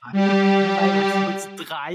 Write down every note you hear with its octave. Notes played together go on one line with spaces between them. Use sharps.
G3 G4